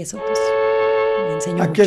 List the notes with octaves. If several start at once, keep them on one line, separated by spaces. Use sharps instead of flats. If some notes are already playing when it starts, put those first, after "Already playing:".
A4 C#5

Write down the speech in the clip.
eso pues me enseñó. ¿A qué